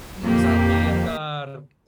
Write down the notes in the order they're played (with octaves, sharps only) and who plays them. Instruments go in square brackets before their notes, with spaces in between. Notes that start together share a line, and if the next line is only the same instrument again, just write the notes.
[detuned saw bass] F2 [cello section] A#2 A#3 G4